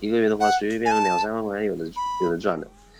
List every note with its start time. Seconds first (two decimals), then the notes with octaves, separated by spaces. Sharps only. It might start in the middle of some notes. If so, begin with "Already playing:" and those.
0.40 F#5
0.86 G#5
0.92 A5
1.96 B5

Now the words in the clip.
一个月的话随随便便两三万块钱有的有的赚的，